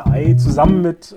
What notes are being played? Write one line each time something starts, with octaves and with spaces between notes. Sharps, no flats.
C#3 F3
B2
B3 D4
F#3 D#4